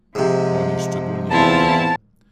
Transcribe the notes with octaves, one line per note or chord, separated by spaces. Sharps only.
G#2 C3 F3
E2 C4 E4 F4 A5